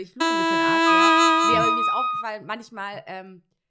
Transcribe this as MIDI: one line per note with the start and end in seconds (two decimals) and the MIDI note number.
0.21 1.83 64
0.86 2.20 87